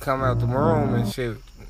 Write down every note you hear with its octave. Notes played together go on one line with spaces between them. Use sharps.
A#1
A#1 D3 G3 G#3 A#3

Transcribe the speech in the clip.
come out the room and shit,